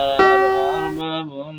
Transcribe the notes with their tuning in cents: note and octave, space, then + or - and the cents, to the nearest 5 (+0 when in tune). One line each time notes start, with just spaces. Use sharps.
G4 -40 E6 +45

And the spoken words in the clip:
أرباب